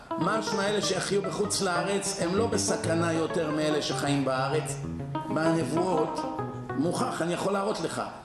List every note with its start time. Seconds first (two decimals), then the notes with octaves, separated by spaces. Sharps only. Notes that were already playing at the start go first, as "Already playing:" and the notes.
0.11 E4
0.21 D#3 D#4
0.36 G#3
0.47 A#4
0.52 G#3 A4
0.68 D#3
0.83 D#3 D5
0.98 D#3
1.14 D#3
1.24 E5
1.29 D#3
1.45 G2 D#5
1.60 G3
1.75 E3 D5
1.91 G3
2.06 G3
2.22 E3
2.37 G2
2.53 G2
2.68 A3
2.84 A2
3.00 C#4
3.15 C#4
3.30 A3 C#5
3.45 C#4
3.51 C5
3.61 F3
3.71 F#4
3.76 C#4
3.92 C#3 G4
4.07 C#3
4.22 C#3
4.38 C#3
4.53 C#3
4.69 C#3
4.84 E2
5.00 C#3
5.15 D#4
5.30 G#3
5.46 G#3 E4
5.61 B2
5.77 G#3 E4
5.92 C4
5.97 E4
6.08 D#4
6.18 D#4
6.23 C4
6.39 B2 G#4
6.54 B2
6.69 B2 F#4
6.85 B2
7.01 G#3 F4